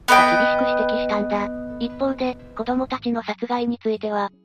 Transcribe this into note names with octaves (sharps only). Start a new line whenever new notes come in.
B3 B4 D#5 G5